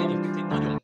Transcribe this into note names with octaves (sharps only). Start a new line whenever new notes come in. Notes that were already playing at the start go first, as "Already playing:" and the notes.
Already playing: E3 G3 D4 F4 C5
D2 D3 A3